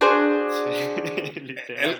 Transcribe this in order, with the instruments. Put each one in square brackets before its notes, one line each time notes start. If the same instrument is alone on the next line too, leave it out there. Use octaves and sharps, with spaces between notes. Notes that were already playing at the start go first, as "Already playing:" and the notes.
[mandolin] D4 F#4 G#4 C5